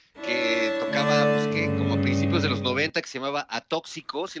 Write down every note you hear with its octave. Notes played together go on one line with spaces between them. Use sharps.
D4 E4 C#5
D3 A3 D5
G2 C#3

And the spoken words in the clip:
que tocaba, pues qué, como a principios de los 90, que se llamaba Atóxico, si